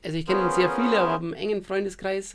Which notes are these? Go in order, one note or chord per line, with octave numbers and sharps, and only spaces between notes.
B3 C#4 F4 G#4 A#4 C5